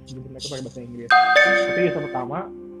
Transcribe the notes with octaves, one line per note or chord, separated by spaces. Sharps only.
F#5 D#6 G6
D5 A6 C#7